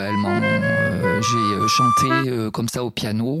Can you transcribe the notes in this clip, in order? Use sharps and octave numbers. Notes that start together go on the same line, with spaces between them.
B5
F4
C5
C#5
B4
D6
D6
E4